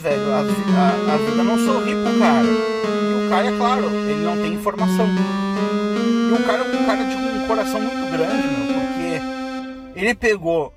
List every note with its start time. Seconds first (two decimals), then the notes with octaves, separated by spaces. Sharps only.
0.10 G#3
0.49 G3
0.68 F#3
0.88 G#3
1.08 A3
1.27 A#3
1.66 G#3
2.06 A#3
2.43 A3
2.84 G#3
4.78 F#3
5.17 G3
5.56 G#3
5.96 A#3
6.34 B3
6.73 C4
8.30 C#4
8.69 C4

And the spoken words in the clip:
velho, a, a vida não sorri pro cara. E o cara, é claro, ele não tem informação. E o cara é um cara de um coração muito grande, meu, porque ele pegou